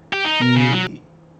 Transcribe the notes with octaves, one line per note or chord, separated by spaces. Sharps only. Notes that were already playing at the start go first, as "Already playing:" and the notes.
G4
D#4
A#4
C#3
F#3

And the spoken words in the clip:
que